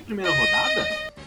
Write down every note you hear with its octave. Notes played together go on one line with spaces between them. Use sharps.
D#5